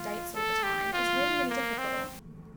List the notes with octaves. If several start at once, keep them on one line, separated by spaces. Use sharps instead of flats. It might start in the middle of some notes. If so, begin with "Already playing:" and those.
Already playing: F4
A4
G4
F4
A#3
C4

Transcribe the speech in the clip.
dates all the time, it's really, really difficult.